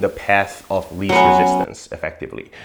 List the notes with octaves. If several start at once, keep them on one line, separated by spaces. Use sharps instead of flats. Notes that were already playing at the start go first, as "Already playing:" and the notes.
F#3 B3 C#4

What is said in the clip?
the path of least resistance effectively.